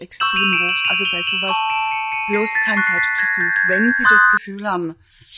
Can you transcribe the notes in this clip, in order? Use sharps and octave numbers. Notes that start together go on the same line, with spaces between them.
C#6 E6 G6 E7 F#7
D#7 F7
D7 E7
E7 F#7
D#7 F7
F7 G7
E7 F#7
A5 C#6 E6 D#7 F7
D7 E7
C#7 D#7
C#7 D#7
A#6 C7
A6 B6
C#6 F#6 A#6 C7
C7
A6 B6
G#6 A#6
G6 A6
G#6
G6
G#6
C6 D#6 F#6 G6 A6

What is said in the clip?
extrem hoch. Also bei sowas bloß kein Selbstversuch. Wenn Sie das Gefühl haben,